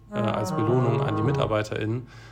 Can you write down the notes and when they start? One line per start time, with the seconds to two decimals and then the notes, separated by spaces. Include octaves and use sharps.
0.10 G#3
0.29 F#3
0.50 D#3
0.68 C3
0.88 C#3
1.06 D#3
1.25 C#3